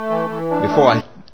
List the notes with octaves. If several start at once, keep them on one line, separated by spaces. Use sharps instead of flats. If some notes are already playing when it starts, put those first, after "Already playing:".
Already playing: A3
E3
E3
D4
A3